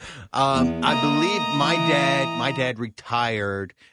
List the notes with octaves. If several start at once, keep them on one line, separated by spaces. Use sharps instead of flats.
E2 B3
A3 A#3 D#5 A#5
E3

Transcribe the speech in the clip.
Um, I believe my dad my dad retired